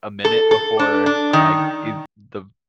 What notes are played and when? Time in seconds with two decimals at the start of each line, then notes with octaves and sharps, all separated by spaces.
0.25 A4
0.51 A4
0.79 D4
1.06 D4
1.33 D#3